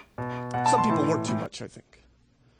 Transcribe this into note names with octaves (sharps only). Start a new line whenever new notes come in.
B2
B2 F#5
A5
C6
A2 E3
A2 E3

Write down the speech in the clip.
Some people work too much, I think.